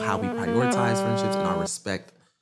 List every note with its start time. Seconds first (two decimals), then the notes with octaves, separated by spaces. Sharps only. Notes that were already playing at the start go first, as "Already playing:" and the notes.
Already playing: A3
0.22 B3
0.33 A#3
0.47 A#3
0.61 B3
0.73 G3